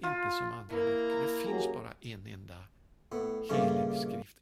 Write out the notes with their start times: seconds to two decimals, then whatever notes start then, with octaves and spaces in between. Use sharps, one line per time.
0.03 F4
0.70 A#3 E4 A#4 A#5
1.46 F#2 G4 G#4
3.12 A2 B3
3.49 G2 A#2 C#3 F3 G3 A3